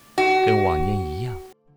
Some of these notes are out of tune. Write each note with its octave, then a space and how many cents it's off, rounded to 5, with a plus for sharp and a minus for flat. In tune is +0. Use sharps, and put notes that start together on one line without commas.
F#4 +30